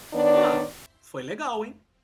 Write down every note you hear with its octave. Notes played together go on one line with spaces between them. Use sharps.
D#3 B3 D4 C#5 D5